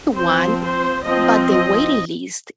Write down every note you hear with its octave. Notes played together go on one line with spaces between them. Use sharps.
F3 C4 C5
C5
F3 C4 D#5
D#5